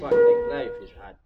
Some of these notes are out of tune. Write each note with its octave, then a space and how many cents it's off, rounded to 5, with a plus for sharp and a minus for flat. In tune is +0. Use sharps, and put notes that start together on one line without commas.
A#4 +45